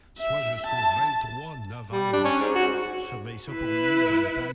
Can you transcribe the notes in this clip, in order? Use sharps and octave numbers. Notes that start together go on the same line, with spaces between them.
E5
A5
G3
D4
C#4
G#2
F#4
E4 B4